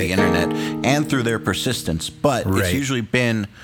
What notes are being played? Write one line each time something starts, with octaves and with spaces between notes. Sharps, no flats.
D#3 A#3 G#4 A4